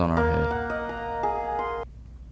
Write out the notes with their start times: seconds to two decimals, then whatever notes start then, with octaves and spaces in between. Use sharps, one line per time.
0.17 A#3
0.51 F#5
0.70 D#5
0.89 A#5
1.23 G#4
1.59 C6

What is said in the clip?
on our head.